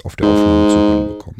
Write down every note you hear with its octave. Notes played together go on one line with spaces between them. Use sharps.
G#2